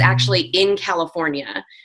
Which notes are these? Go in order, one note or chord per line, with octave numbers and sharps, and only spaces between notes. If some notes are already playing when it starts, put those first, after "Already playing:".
Already playing: B2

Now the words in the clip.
actually in California